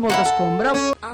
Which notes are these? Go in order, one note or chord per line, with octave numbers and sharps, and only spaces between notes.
A#3 C#4 E4 F#5
A4
C#4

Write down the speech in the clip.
vol d'escombra. Ah.